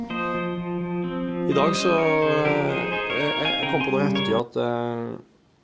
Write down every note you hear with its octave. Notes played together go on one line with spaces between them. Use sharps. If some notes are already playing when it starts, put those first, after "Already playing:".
Already playing: A#3
F3 C5 D#5
F3
F3
F3
C4
F3
G3 C5 D#5
C#4 C5 D#5
C#4 A#4 C#5
C#3 G#4 C5
F3 G4 A#4
D#4 G#4 C5
D#4 G#4 C5
A#4 C#5
D#4
A#4 C#5
C4
F5 G#5
C#3 G5 A#5
G#5 C6
G3
C#3
A#4 C#5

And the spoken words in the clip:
I dag så Jeg, jeg kom på noe i ettertid at eh,